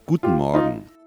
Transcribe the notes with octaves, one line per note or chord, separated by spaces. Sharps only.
F4 G4
D#4 F4